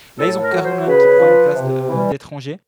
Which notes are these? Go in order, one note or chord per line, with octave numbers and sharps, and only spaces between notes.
A2 A4
A#4
F#3
C5
C#3 B4
F3
C3
E3 G3